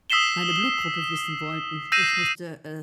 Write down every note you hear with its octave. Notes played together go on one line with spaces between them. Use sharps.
D#6 E6 B6 C7 E7 G7
E6 G6 A#6 C7 D#7 E7